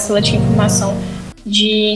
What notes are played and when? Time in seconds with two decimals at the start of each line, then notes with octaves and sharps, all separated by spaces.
0.14 C2 A2 C3 D#3 F#3 A#3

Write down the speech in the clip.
se ela tinha informação de